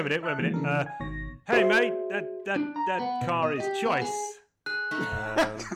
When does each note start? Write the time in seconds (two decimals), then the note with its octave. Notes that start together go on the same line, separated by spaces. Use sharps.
0.23 E5 A5 F#6
0.39 B2 E3 F3 G#3 A#3
0.54 C#3 E3 D4 A4 A#4
0.86 G#5
1.00 G#1 B2 D#3 C#5 A#6
1.53 F#4 G#4 C5 D5 E5
2.56 D4
2.76 A#5
2.99 B3
3.21 B2
3.42 D#5
3.60 G4
3.86 B3
4.02 G#4
4.66 G#4 F#6
4.91 A3 D#4